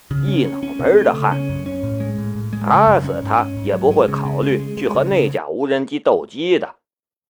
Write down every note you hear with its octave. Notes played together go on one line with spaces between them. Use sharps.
C#3
C#4
C#4
C#4
C3
A3
C#3
C#4
F#2
C#4
A2
G#3
A2
A2
G#3
C#3
F#2
C#4
G#2
C#4
G#2
F#3
G#3
C#3
C#3
G#3
G#3
G#3
C#3
C#3